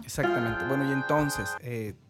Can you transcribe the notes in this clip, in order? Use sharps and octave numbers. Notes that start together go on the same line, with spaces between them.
D4 F4 G#4 C5 G5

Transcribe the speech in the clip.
Exactamente. Bueno, y entonces, eh,